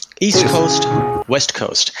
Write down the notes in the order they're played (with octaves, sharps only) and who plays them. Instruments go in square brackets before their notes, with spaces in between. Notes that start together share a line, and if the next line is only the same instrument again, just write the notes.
[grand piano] G#2 B2 [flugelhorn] G#4
[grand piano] A#2 C#3
C#3 E3
C#3 E3
B2
A#2
B2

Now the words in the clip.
East Please. Coast, West Coast.